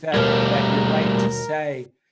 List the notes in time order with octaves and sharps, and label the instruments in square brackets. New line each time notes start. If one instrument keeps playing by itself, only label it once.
[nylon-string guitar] D#2 B2 [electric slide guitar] G3 A3 A#3 [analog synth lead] A#4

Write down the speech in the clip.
that, that you're right to say